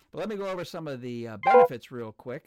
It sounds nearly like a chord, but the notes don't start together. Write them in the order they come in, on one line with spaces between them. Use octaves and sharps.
C6 G5 F5 B4